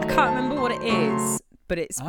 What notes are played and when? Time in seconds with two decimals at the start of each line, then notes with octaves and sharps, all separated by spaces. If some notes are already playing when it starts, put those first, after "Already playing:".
Already playing: D#3 F#3 A3 D#5
0.10 C5
0.26 A5
0.57 C6
0.89 C#3 F#3 A3 C#6
1.10 C6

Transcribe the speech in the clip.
I can't remember what it is, but it's Oh.